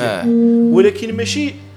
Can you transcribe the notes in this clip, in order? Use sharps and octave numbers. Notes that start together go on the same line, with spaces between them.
A#3